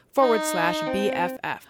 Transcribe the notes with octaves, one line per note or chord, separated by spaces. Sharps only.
D#4
C4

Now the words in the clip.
forward slash BFF.